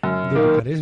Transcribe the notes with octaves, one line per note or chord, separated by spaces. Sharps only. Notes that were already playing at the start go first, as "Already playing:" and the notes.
F#2
D#3 A#3